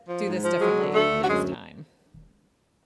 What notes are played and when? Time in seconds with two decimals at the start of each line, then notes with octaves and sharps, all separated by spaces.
0.08 F3
0.25 G#2
0.43 F3
0.60 F#3 G#3 G#4
0.77 D3
0.94 D2 A3 A4
1.12 D2
1.24 F#4
1.29 F#2 G#3 G#4